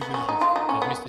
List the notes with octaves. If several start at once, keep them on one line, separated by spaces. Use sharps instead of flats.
B3
C#4
D#4
F4
D#4
C#4
B3